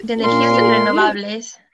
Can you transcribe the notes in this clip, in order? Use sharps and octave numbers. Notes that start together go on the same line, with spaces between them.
A#2 A#4 C6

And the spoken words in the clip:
De energías renovables.